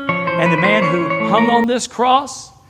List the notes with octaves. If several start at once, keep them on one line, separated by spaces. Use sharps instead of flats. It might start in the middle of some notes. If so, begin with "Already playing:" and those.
Already playing: C#4
F3 C#5
E3 C5
E3 B4
B4
A#3 C5
C#4 C#5
E3
C#5
A3
A#3 A#4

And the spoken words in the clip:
and the man who hung on this cross